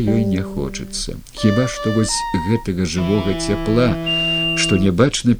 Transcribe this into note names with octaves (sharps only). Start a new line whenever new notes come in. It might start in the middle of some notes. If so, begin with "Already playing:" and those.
G3
D5
D5
A#5
E3 E4
F7